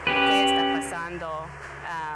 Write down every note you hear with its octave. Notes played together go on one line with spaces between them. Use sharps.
C#4 G4 B4